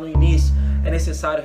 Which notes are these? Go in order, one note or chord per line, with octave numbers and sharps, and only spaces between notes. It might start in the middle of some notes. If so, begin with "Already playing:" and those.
C#2